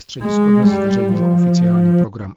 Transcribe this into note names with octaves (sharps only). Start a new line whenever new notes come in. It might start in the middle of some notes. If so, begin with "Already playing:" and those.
G#3
G3
F3